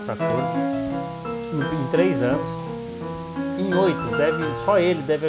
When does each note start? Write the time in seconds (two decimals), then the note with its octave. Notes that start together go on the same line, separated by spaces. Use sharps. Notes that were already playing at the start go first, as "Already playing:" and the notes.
Already playing: G#3
0.20 E3 E5
0.37 F5
0.55 C#4 F5
0.73 E5
0.90 E3 F5
1.25 A#3 E6
1.61 E3 G6
1.96 C#4
2.31 E3
2.66 A#3
3.01 E3
3.36 C#4
3.71 E3 G6
3.85 F6
3.99 E6
4.07 A#3
4.13 F6
4.31 F6
4.41 A#2 G6
4.76 G#3